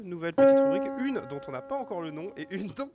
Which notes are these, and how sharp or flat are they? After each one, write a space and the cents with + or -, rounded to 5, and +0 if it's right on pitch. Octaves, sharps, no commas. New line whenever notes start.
C#4 -25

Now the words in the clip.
nouvelles petites rubriques, une dont on n'a pas encore le nom et une dont